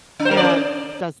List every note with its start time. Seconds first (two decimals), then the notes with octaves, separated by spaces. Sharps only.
0.20 D4
0.25 C5
0.31 A#4
0.37 D5
0.43 C#4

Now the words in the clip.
and does